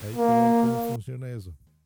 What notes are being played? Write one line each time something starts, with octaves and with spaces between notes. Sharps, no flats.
A#3